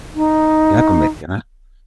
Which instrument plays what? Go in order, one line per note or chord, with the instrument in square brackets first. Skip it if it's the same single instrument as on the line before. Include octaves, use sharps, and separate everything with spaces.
[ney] D#4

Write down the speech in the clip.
medicina convencional.